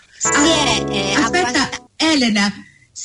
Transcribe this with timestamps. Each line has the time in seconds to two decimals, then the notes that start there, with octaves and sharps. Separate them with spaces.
0.25 C#2 A3 B3 E4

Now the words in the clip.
si è eh, Aspetta, abbast- Elena,